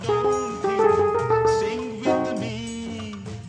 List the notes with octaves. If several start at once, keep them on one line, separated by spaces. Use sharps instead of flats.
G#4
G#4
G4
A4
G#4
G#4
A#4
A4
A4
C4 D#4 F#4